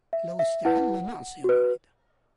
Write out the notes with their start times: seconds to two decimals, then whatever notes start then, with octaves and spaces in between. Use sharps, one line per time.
0.13 E5
0.39 E5
0.65 E4 B4 F#5
1.44 F#4 B4